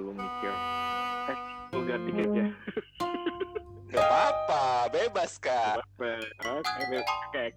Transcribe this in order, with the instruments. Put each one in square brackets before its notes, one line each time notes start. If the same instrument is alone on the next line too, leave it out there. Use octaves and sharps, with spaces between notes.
[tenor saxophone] B3
[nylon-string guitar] F3
[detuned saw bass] G#3
[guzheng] F4
[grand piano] D#5 G5 [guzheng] F5 G#5
[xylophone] D#7
C#6 B6
F#5 G#5 D#6 E6 F#6 G#6
F#5 B6
D5 F5 G#5
G5 A5 B5 C6 D6 D#6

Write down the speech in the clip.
lo mikir, eh, vulgar dikit ya. Nggak apa-apa, bebas kak. Apa? Kayak kayak